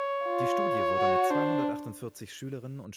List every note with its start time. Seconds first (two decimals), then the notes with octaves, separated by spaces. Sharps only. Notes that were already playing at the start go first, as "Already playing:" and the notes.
Already playing: C#5
0.25 F4
0.96 F#4
1.30 D4 C5